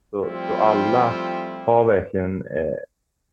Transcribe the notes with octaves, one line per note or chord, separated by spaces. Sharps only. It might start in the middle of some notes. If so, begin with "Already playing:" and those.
F3 G3 A3 C4 E4 F4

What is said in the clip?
Så, så alla har verkligen eh,